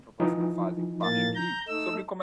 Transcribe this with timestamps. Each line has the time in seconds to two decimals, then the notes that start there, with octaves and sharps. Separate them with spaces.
0.20 E3 F3 D#4
1.03 A2 A#3 A6
1.35 A#5 G6
1.68 A3 D#4 E6